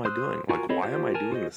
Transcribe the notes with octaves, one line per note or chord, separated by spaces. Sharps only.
C5 C6 D#6 E6 F#6
F4 F#4 A#4 G#5 C#6
C4 A4 C#5 D#5 B5
F4 G4 C5
A#4 G#5 A5
F4 F#4 G#4 C5 D#5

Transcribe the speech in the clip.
I doing? Like, why am I doing this